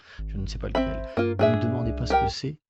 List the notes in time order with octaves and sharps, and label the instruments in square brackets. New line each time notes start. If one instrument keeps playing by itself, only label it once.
[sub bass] G#1
[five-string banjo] C4 E5 B5
[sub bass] G2 [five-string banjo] A#3 F4
[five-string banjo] D4 G#4 E5
[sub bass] C2
[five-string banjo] G4 A#4 G5